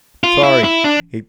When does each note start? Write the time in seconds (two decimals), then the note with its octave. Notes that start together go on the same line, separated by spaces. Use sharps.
0.24 F4
0.43 E4
0.64 E4
0.84 D4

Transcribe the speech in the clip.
Sorry. It